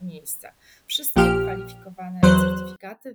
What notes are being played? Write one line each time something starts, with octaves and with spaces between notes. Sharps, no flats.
A#1 A#2 F3 G4 F6
E2 F#3 C5 F#6